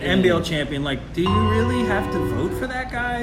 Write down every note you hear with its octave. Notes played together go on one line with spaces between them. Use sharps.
F#2 F#4 B4 C6 F7
G2 D4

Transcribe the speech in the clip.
Mm. NBL Champion, like do you really have to vote for that guy?